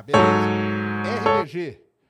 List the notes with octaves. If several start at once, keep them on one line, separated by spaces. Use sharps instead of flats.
G#2 F#3 A4 C#5
A4 C#5